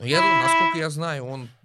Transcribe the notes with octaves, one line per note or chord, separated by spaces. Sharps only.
E4
E4